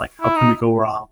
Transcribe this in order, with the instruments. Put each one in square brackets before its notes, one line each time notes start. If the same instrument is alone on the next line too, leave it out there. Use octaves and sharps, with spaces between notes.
[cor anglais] E4
D#4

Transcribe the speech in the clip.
Like, how can we go wrong?